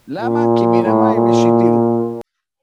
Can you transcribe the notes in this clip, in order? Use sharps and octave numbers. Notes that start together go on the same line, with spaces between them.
A#2
A2
A#2